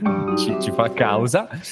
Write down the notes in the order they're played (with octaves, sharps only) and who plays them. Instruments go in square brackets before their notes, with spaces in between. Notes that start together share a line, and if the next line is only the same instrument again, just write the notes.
[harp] G2 [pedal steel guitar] G5 C#6 D6
[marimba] F#3 D#4 [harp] F#4 [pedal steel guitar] D#6
[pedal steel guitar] C4 [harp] E5 [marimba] D6 E6
[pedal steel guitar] G3 C5 [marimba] A4 F5 G#6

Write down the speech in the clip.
ci, ci fa causa.